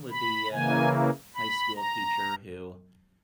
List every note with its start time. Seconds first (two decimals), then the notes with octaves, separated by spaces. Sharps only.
0.11 B5
0.52 C#3 E3 A#3 G#5
1.35 B5
1.76 A#5